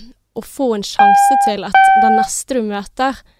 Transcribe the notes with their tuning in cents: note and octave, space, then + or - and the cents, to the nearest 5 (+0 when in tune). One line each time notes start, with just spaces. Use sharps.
G5 +40
G5 -25